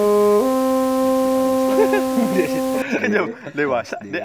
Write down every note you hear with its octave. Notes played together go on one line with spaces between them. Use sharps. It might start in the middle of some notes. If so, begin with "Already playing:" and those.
Already playing: G#3
C4
C4